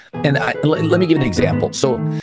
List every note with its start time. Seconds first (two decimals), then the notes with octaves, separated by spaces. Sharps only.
0.13 E2 B2 G#4 B4
0.34 A4 C#5
0.54 G#4 B4
0.75 A2 E3 F#4 A4
0.91 F#4
0.96 E4 G#4
1.16 D#4 F#4
1.36 G#2 D#3 B3 D#4
1.52 G#3 B3
1.83 A3
1.98 D#3